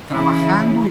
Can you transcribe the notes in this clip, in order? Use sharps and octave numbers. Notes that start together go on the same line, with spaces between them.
C#3 E3 E4